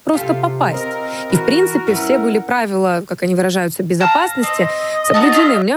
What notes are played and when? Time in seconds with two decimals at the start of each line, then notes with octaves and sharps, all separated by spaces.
0.13 C3 F4 G4 A4
0.71 C4 A#4 D#5
1.30 E3 F#4
1.87 C#4 E4 B4 F#5
4.00 F5 A5 A#5
4.43 C4 D#5
5.14 D#4 F#4 A5
5.32 A3 D4 F4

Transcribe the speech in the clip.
просто попасть. И, в принципе, все были правила, как они выражаются, безопасности соблюдены. У меня